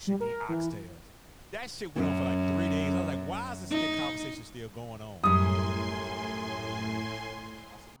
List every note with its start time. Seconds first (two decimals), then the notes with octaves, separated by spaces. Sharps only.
0.07 G3
0.20 A#4
0.49 E3
1.96 F#2
3.70 D#4
5.24 F#2 A2 G3 G#5 C6 D#6